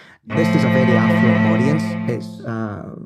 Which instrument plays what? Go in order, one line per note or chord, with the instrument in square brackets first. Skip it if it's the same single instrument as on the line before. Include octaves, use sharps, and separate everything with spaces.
[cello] A2 F3